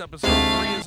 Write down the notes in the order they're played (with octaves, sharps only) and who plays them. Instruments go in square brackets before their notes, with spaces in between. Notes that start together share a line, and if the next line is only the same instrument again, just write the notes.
[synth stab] D2 C3 [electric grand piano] G#3 D#4 E4 [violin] A3 F5